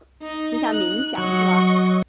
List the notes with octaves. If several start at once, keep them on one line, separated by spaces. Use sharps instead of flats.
D#4 D#5
F#6
F#3 D#5 C#6